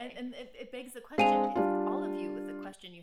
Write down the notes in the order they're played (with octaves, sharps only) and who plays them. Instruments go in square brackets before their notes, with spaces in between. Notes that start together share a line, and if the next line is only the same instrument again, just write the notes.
[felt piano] G#3 C4 D4 [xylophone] F5 G#5 F7
[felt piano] G3 D4 F4